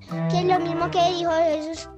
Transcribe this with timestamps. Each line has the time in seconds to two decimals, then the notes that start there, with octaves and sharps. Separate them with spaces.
0.09 E3
0.46 D#3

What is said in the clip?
que lo mismo que dijo Jesús.